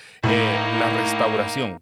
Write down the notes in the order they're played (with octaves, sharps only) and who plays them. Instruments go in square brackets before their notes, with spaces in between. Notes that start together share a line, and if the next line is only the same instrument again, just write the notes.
[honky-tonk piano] A2 [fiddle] A#3 D#4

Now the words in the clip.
eh, la restauración.